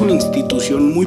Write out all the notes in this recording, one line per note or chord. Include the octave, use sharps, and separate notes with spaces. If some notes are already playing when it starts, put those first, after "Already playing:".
Already playing: A#2 G3 C#5
D#5
D5
B4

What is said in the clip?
una institución muy